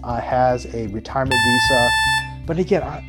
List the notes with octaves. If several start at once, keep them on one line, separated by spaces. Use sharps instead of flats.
A5